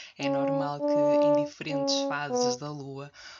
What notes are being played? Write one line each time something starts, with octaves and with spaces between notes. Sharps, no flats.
C#4
D4
C#4
B3